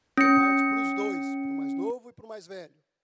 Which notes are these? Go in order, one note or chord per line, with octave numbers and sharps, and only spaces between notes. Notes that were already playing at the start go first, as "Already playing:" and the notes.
C#4 C#7